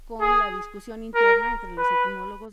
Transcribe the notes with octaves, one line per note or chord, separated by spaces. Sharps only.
G#4
A#4
B4